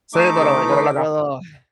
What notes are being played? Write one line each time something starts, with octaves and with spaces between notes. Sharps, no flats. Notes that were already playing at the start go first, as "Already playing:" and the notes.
A3 D#4 D6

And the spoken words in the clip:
Sí, pero, pero la, que ca- puedo-